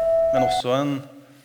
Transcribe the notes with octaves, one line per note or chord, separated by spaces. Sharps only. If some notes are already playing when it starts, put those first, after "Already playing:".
Already playing: E5
F#5